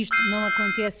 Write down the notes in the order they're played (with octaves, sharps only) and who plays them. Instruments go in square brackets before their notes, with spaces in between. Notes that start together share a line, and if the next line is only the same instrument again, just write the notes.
[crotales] E6 F6 G6 C7 D#7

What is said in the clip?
isto não acontece